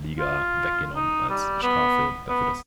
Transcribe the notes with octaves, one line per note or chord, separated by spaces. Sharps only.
F4
D#4
G3
B3
B3